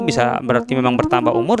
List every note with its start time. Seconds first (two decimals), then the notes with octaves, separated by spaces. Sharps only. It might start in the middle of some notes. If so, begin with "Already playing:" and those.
Already playing: A#3
0.45 A#3
0.67 B3
0.83 D4
0.89 B3
0.99 D#4
1.10 F4
1.21 D#4
1.32 F4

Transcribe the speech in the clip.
bisa berarti memang bertambah umur,